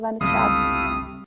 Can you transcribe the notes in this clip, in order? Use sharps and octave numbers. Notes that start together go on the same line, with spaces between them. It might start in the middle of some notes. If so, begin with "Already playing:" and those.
G1 C#2 C3 G3 A3 E4 F5 D#6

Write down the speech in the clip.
vai no teatro, né?